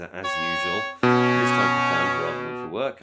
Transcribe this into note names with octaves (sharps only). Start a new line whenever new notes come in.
C4 C#5
B2 C#4